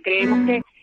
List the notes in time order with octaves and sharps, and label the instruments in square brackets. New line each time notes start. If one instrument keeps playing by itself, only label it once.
[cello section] G2 F#3 A#3 B3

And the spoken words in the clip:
Creemos que,